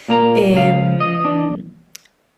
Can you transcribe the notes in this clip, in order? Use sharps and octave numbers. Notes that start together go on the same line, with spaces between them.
A#2 A#3 A#5
C#2 F5
D#5
D4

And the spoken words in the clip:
Em,